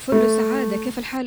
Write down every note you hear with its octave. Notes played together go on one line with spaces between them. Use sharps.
A3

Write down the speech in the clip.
فل وسعادة. كيف الحال؟